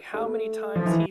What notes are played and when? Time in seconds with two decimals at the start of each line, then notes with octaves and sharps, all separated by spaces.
0.14 A3
0.76 F3
0.86 E3